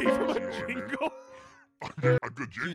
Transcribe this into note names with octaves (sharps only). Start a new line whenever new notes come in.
A#3 C#4 C5
C3 E4 B4